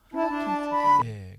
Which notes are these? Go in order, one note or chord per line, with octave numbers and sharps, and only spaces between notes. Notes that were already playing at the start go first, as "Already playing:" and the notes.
E4 A5
D4
B5